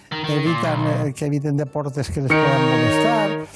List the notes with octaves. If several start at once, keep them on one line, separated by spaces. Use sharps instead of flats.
D#3
D#3
A#2
B1
D#3 D#4 A#4 C#5 C#7 D7